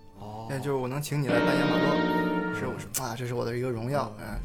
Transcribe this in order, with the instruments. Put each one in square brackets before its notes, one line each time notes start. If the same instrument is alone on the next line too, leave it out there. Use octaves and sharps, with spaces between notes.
[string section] F3 A#3 D#4 [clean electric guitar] F#3 D4 [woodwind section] A4 A#4